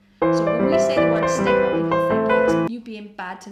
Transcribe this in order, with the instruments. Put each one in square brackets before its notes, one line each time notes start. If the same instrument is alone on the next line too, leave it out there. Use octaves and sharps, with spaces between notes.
[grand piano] E3 C5
D5
G3 C4
E5
E3 D5
C5
G3 C4
B4
E3
C5
A3 C4 C5
B4
E3